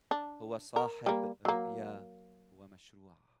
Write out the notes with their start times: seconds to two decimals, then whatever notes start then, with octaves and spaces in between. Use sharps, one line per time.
0.11 D4
0.76 A#4
1.06 G3 A#3
1.45 F#3 A#3